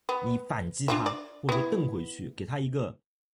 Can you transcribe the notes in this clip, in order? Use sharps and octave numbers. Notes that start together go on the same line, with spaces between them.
B3
D4 F4 E5
D5
B3 E4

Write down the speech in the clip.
你反击他，或者说瞪回去，给他一个